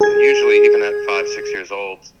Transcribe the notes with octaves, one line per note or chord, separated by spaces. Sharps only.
G#4 G#6